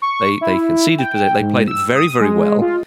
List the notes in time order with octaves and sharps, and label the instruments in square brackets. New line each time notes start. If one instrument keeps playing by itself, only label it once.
[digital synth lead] C#6
E4
G5
G#2
E6
D#6
G#3
F4